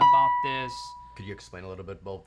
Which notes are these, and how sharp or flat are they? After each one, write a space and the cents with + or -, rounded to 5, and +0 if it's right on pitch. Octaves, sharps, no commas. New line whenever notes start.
B5 -15